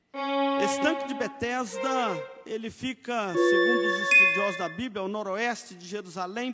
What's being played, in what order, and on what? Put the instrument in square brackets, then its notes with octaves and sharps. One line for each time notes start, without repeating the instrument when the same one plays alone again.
[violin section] C#4
A#4 C5
[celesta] F4 B4 [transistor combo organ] C#5 [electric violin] A6
[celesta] C7 [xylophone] D#7